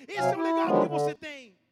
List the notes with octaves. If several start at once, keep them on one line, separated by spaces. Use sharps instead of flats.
C3 F#3 F5 G#5
E4
D3 D#3 F3 F#3 G#3 B3
D3